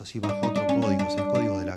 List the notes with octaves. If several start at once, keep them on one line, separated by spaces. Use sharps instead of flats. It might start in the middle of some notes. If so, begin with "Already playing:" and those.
D#4
D4
D#4
D4
C#4
C#4
D4
D4
D4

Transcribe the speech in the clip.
así, bajo otro código, es el código de la